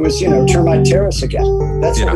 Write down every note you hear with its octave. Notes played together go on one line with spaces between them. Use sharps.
C#2 G#4
C#3 F#3 A#3 G4
C#2 F#4
C#3 F#3 A#3
A1
G2 D3
A1 G4
G2 D3 A4
A#1 A#4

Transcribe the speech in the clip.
was you know termite terrace again. That's Yeah. what